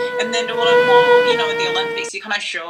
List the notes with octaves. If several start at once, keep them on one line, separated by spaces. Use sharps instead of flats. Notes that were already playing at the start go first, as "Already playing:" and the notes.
Already playing: B4
B4
A#4